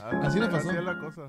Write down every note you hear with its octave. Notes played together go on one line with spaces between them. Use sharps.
F3 G#3 C#4 G#6
F#6
F6
A#6
G#6
F6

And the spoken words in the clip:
A- Así le pasó. Así es la cosa.